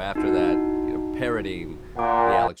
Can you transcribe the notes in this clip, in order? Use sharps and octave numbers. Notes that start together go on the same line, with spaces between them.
D#4 E4 F#4
A#2 F#5 D6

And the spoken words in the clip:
after that, you know, parodying the Alex